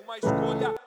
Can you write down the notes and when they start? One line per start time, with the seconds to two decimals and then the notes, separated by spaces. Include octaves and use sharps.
0.23 C#2 C#3 E3 A3 B4
0.42 A4
0.61 A4